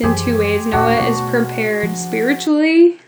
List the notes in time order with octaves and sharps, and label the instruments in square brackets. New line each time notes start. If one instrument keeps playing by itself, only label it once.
[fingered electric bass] F#2 E3 F3 [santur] G4 G#4 C5
[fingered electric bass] D#1 A#2 A3 [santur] D4 F#4 F#5
[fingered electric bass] B2 A3 B3
F3